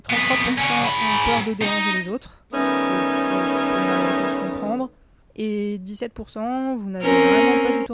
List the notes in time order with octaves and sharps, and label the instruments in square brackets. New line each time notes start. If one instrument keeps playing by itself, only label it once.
[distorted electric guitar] F2 B3
D3 C#4
G#2 B5
D#4
[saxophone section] D#3 G3 A3 B3 C#4 D#4
[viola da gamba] C4 C#4 A#4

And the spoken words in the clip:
33% ont peur de déranger les autres, ce qui peut malheureusement se comprendre. Et 17%, vous n'avez vraiment pas du tout